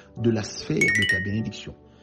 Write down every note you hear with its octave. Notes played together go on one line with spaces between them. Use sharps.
C#7
A#6
B6
F#7
A#6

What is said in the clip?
de la sphère de ta bénédiction.